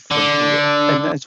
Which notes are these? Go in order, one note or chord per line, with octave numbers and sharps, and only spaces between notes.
D3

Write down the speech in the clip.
from here. And as